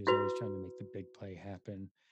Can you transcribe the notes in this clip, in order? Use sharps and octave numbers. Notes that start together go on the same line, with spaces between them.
E4 F#4 B4